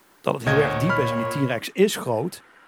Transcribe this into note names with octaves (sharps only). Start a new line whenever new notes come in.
D2 A#2 C#5 D#5 G#6
B5 F6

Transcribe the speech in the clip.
dat het heel erg diep is. En die T-Rex is groot.